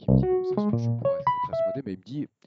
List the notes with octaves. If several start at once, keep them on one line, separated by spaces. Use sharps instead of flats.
C2
F#4
G#3
A#2
C#5
B5
E5